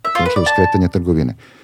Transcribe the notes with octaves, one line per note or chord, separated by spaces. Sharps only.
E5
F4
B4
D5
A5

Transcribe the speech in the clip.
došlo do skretanja trgovine.